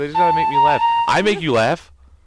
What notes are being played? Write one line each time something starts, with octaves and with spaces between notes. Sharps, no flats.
A5
A#5
A5
A#5